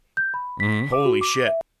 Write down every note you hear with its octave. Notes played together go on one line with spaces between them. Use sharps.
G6
B5
B6
D6
F#4
D6
E5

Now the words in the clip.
Holy shit!